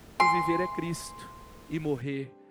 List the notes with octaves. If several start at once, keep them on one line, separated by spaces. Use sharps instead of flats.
G#5 C6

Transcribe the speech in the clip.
o viver é Cristo e morrer